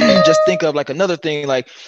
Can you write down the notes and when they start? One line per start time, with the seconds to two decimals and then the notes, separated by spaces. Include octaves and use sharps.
0.01 D#5
0.09 C#5
0.16 D#5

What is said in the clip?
just think of like another thing like